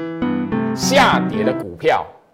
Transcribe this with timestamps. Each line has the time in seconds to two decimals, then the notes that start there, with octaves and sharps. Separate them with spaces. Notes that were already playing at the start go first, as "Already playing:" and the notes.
Already playing: E3
0.22 G2 B3
0.52 C3 A3
0.83 C3 F#3
1.13 D#3 F#3
1.33 A3
1.44 E4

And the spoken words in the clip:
下跌的股票，